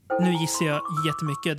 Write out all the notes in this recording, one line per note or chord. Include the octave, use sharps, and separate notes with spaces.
E4 A4 C5 G5
G#5
A#5
C6
B5
C#6
D6
E6
D6
C#6